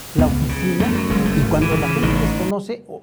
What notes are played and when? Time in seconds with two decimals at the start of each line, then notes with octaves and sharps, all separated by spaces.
0.18 C#2 B3
0.49 C#3
0.79 F#2 A3
0.95 F#3
1.10 F#1 G#3
1.26 A3
1.41 G#1
1.61 E3
1.72 C#3
1.82 E3
2.02 A1 D#3